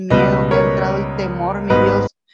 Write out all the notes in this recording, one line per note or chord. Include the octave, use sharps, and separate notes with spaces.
C#2 B2 G3 B4 D#5
A#4 C#5
G#1 G#2 G3 B3 B4 D#5